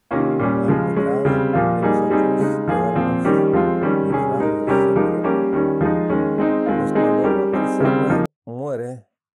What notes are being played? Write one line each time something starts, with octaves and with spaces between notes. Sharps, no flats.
C3 D#3 A#3 C#4 F4
A#2 G3 C#4
C#3 F3 G#3
G#3 C#4 G#4
C#3 G3 C4
A#2 F3 A#3 F4
G3 A#3 D#4 G#4
G3 C4 D#4 G#4
C#3 G#3 D#4
F3 A#3 F4 G#4
A#2 F3 C4
D#3 G3 C#4 G4
F3 G#3 C4 F4
D#3 G3 C#4
C3 G3 C#4 G#4
G#3 D#4 A#4
C3 G3 C#4 G4 A#4
F3 G#3 D#4 G4 A#4
G3 A#3 C#4 G4 A#4
D#3 G3 C#4
F3 G#3 D#4
D#3 G#3 C#4
G#3 C4 D#4
D#3 G#3 C4 F4
G#3 C4 D#4 G#4
G3 C#4 G4 A#4
G3 C4 D#4 G#4
C#3 G3 C4
C#3 F3 A#3 D#4